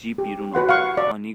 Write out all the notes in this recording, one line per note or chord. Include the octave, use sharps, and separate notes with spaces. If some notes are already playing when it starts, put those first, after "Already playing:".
G4
F#4 B4 F#5 C6
F5 F#5 C#6
D5